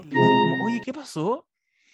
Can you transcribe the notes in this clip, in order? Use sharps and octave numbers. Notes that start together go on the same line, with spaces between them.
C3 F3 G#3 A#5